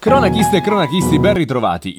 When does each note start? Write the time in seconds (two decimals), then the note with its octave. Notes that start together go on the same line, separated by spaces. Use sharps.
0.07 E2 B2 F#3 A#3 G#5
0.39 G#5
0.69 B5
1.01 E2 B2 F#3 A#3